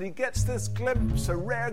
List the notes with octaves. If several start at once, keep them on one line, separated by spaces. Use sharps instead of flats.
G#2
A2
C#3
C#3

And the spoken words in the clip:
he gets this glimpse, a rare